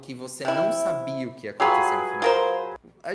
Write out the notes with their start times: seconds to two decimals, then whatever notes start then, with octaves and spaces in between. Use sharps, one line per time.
0.45 C3 E4
1.60 F#3 F4 G4 G#4 B4
2.22 F4 A#4 C5